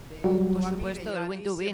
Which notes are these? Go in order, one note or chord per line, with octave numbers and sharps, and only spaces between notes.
F#3 G3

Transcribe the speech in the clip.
de tú Por a mí, de supuesto, el win-to-win.